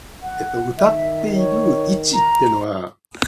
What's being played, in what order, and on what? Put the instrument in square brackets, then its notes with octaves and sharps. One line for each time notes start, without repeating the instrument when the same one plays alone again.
[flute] F#5
[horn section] D#3 [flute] E5
[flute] C#5
A#5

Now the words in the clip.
えっと、歌っている位置っていうのは、